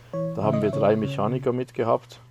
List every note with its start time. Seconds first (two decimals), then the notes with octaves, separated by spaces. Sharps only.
0.13 E3 C#5
0.43 C#3 E5
0.53 D#5
0.63 E5
0.73 C#3 C#5
1.03 C#3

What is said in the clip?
da haben wir drei Mechaniker mitgehabt.